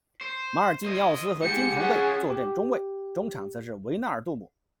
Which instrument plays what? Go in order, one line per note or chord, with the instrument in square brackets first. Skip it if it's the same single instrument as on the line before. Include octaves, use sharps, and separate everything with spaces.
[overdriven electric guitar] C5
C5 D#5
[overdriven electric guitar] G#2 [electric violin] G4 C#7
[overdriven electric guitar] C#4 F4 [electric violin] G#4 F#5
[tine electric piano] G4